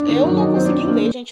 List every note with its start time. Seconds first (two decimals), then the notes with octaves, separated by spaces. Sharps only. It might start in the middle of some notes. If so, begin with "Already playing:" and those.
Already playing: D4
0.08 D#3
0.24 F#3
0.40 D#4
0.55 C4
0.65 D4
0.76 D4
0.87 A#3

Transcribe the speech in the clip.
Eu não consegui ler, gente.